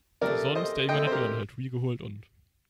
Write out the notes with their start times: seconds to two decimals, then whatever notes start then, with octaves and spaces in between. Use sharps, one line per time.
0.21 C3 F3 A3 A#4 D5
0.55 C5 D#5
0.89 D3 A3 C4 D#5 G5
1.07 C5
1.12 G4 A#4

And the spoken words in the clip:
sonst, ja, irgendwann hat mir dann halt Wii geholt und